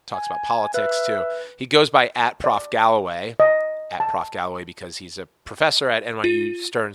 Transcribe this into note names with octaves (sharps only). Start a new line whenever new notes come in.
G#5
B4 E5 F#6
D5
D#5
A5
F4